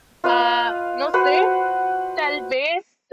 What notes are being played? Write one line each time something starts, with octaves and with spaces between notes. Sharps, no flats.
F4 B4 D#5 F5
F#4 B4 C5 F#5